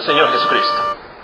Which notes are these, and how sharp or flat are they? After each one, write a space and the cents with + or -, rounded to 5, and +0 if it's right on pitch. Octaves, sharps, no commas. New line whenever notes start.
A#4 +0 D5 +10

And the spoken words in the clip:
Señor Jesucristo.